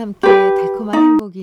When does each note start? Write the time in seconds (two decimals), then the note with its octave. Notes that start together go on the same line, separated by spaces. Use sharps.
0.23 G4 B4
0.93 D#4